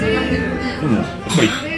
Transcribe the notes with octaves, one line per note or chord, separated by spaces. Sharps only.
A3
C4
B3